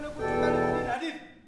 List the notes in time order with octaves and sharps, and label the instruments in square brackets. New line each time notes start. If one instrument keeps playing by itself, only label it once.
[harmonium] E2 G3 G5 [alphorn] B2 [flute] A4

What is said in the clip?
nekutuka nekudini? Handiti